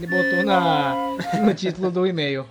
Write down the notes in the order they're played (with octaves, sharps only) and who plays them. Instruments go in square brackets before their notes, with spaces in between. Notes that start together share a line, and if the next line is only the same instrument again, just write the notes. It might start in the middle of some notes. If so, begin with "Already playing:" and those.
[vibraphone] C#4 C5 [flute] A6
[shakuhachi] F5 [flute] B5
[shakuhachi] F5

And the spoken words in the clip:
Ele botou na, no título do e-mail.